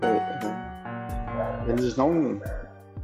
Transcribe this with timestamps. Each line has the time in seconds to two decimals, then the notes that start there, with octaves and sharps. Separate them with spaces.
0.02 F#3 F#5
0.44 F#3
0.85 A#2
1.27 A#2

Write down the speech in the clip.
é, é, eles não.